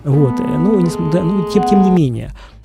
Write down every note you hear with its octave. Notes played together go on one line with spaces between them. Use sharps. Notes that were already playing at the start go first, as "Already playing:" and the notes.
A3 B3
G#3 A3
B3
A3